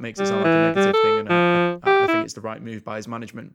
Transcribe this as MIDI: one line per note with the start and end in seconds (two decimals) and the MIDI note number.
0.18 0.40 55
0.44 0.69 52
0.76 0.90 55
0.94 1.17 69
1.29 1.72 53
1.86 2.03 67
2.08 2.20 64